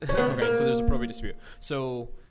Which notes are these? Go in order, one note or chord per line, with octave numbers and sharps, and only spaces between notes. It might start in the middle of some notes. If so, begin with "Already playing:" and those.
C#4
B3
A#3